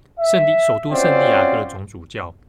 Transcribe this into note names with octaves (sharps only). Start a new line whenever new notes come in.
E5
C4 C#4 F4 F#4 C5 D5